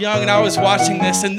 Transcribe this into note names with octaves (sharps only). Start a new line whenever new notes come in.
B2
E2 E5
B2 F#5
E3 F#5
F#2 G#5